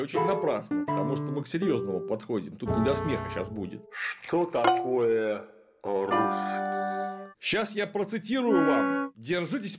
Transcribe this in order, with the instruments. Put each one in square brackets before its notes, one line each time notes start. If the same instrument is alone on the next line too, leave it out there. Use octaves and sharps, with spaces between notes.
[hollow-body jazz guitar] F#4 G#4 A4 F5 A#5 B5
D4
D3 E5 B5
G4
[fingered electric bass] B1 F#2 B2 [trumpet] A3 [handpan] G#4 A4 E5
[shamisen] F4 F#5
[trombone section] G3 [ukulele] D4 F4 B5 [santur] D5 G5 [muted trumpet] F#5
[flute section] C#4 B4 C#6